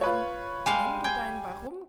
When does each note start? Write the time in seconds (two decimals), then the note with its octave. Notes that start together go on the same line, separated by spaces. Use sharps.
0.01 F4 B4 C#5
0.66 G3 G#3 F5 G#5 C7
1.04 G5 G#5 G#6